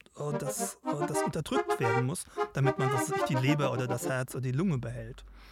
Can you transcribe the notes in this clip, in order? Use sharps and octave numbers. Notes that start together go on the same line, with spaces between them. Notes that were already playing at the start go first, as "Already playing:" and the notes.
G3 A#3
G#3 C4
G3 A#3
C4 D#4
D4 F4
D#4 G4
F4 G#4
F4 G#4
G4 A#4
F4 G#4
D#4 G4
G4
G#4
D#4 G4
G4
D4 F4
C4 D#4
A#3 D4
D#3 G3
C3 D#3
D#3 G3
D3 F3